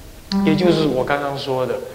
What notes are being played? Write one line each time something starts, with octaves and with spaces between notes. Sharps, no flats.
G3
G#3